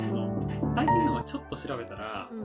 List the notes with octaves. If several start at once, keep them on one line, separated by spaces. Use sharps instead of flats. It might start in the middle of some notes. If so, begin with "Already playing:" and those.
Already playing: A2
G3
D2
D2
A#2 A#5